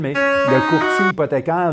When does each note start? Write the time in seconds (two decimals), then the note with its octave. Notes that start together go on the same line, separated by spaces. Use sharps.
0.15 C#4
0.48 D#4
0.81 F#4